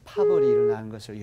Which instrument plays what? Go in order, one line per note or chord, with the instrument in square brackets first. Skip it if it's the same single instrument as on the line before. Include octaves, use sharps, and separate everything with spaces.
[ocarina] G#4